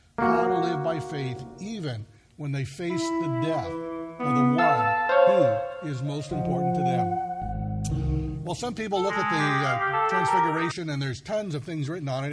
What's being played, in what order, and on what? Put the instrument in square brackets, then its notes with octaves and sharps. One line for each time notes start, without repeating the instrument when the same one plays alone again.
[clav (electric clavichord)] A#3 F#4
[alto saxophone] E4
E3
B3
[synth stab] F5 E6 [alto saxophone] A5
[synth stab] C5 C#5 [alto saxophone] F5
[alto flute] D#5
[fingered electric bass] F3 [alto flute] F#5
[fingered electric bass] G#1
C2 D#3
[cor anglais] A4
G#3
G4
F5
G4
A4
G4
A#4
D#4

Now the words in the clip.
how to live by faith even when they face the death of the one who is most important to them. Well, some people look at the uh, Transfiguration and there's tons of things written on it.